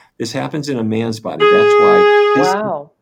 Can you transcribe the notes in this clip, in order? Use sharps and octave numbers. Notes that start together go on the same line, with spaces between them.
G#4